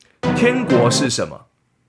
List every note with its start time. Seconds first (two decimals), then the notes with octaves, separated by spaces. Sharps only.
0.23 E2 C3 D#3 F#3 B3 B4
0.70 C3 D#3 F#3 A3 C4 C5